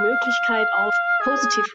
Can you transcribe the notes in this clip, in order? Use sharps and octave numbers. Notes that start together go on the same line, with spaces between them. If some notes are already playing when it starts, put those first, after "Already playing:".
Already playing: F5
G#4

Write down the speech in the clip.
Möglichkeit auf, Positive